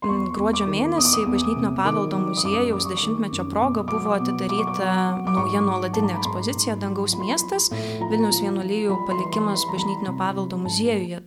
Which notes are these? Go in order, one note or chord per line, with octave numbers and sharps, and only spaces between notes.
C6
E2 C#6
E2
D6
D#3
E2 D#6
D6
D#6
E2
C3
D#3 D6
G3
D#6
F#2 D6
D#6
G3 D6
C#6
D6
D#3
F#2
B2 D6
D#6
F#3 D6
D6
B2
F#3 D6
C#6
D6
F#3
F#3
D6
G#2 C#6
F#3
G#2 A5
A#5
B5
G#2 C6
G#2
F#3
F3 B5
C6
B5
F3
A2
F3 A#5
F3
F3
G3 B5
C6
E3
C6
E3
B5
A#5
G3 B5
C3
G3
G#2 A5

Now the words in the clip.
gruodžio mėnesį Bažnytinio paveldo muziejaus dešimtmečio proga buvo atidaryta nauja nuolatinė ekspozicija Dangaus miestas, Vilniaus vienuolyjų palikimas Bažnytinio paveldo muziejuje.